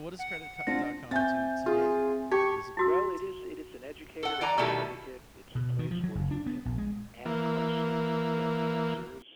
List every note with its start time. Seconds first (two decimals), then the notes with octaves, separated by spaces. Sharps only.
0.19 F#5
0.67 C4 D4 F4 A#6
1.11 C4 E5 G#5 G6 A6
1.66 F4 G#4
2.31 G4 A5 C#6 G#6
2.77 E4 F#4 E6
4.23 A4 F#5
4.41 E3 D5 G#5 A#5
4.58 B2 D#3 G3 A3 E4 A4
5.55 B2
5.79 D#3
5.91 F3
6.04 F#3
6.15 F#1
6.31 D4
6.46 B3
6.65 A#1
6.78 G#3
7.25 E3 A#3